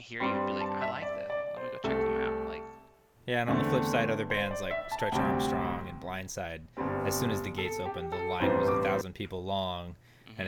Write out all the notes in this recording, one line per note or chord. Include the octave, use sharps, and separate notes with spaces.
G2 G3 C4 C6
A5
E5
D5
D5
C5
C2 C3 A3 A4
E2 D3 A3 C4
C5
D5
E5
A5
D2 C3 G3 C4 G5
G1 G2 G3 C4
A4
G4
A4
A1 G2 E3 C4 C5
D6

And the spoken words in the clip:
hear you and be like, I like them. Let me go check them out. Like, Yeah, and on the flip side, other bands like Stretch Arm Strong and Blindside, as soon as the gates opened, the line was a thousand people long, and mm-hmm.